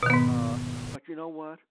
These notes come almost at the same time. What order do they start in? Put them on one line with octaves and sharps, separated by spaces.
B2 D#3 B3 G#2